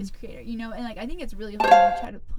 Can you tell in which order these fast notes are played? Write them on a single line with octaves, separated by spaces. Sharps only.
A5 C5 C#5 F5